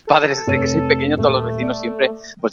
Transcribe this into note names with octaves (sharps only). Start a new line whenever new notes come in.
A4
F1 C#5 D#7
D#1 A3
D5